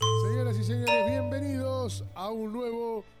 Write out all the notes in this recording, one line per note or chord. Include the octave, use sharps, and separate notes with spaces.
A2 A4 C6
D5 A#5 D#7
G2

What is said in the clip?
Señoras y señores, bienvenidos a un nuevo